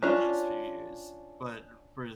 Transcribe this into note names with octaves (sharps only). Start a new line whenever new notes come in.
C#4 D4 F4